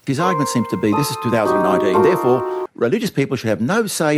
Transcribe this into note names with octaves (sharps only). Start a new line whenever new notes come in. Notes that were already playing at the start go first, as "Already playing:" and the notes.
A#4 C5
A4 D#6
D#4 F#4 G4
F4 F#4 A4 A#4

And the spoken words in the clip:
His argument seems to be this is 2019, therefore, religious people should have no say